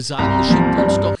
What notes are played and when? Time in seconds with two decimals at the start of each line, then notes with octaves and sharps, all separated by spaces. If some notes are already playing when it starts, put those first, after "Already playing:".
0.18 C2 A#5
0.48 A#2 F3
0.78 G2